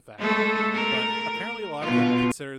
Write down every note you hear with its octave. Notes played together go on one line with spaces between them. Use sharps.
G#3 A3 A4
A#4
B2 F4